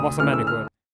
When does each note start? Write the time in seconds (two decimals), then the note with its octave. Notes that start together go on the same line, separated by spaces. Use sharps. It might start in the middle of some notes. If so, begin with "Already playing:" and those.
Already playing: D2 D#6
0.20 C#3 E3 A3 F6
0.33 E6
0.47 F6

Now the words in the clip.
massa människor.